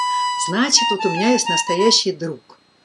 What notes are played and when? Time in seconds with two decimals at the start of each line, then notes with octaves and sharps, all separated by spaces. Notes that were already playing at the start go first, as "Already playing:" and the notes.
Already playing: B5
0.77 A#5
0.99 A5
1.17 G#5
1.22 A5
1.45 A#5
1.67 B5
1.78 B5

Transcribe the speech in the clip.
значит, вот у меня есть настоящий друг.